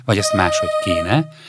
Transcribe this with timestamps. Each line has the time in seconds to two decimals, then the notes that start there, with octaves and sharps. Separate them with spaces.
0.19 D#5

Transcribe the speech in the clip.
vagy ezt máshogy kéne,